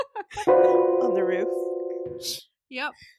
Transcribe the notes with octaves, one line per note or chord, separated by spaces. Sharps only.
F4 F#4 B4 C5 D5